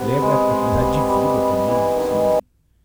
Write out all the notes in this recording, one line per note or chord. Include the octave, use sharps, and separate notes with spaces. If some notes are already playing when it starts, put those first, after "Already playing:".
Already playing: C3 B3
G#3
G#3
G3
G3
B3
E3
D#3